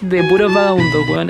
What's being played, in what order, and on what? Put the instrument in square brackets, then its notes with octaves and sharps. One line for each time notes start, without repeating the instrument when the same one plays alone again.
[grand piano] F#4 [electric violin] G#5
[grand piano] F#4 [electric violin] A5
[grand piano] B1 [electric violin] B5